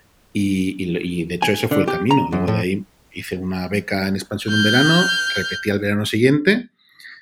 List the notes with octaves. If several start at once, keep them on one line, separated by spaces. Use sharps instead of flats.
G#5
D3
G4
A#5
F#2
A2
F6 G6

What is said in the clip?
Y, y, de hecho eso fue el camino. Luego de ahí hice una beca en expansión un verano, repetí al verano siguiente